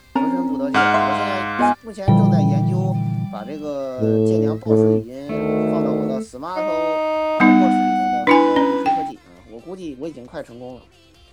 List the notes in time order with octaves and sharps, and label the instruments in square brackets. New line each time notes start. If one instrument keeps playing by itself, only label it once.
[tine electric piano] C4 [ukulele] C#4 A#4 A#5
[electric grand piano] G#2 F#5 F6
[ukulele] E5 [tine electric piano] F5 C6
[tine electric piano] B3 [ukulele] F4 D#5 G#5
[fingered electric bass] A#2 D3 E3 [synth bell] F3 G3 G5
[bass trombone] A2
A2
[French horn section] D2 D#3 [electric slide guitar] A3
[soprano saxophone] D#4
[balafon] G3 B3 D#4 [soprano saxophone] F#5
[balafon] D4 E4 G#5 [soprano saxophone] B4
[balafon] C#4
G5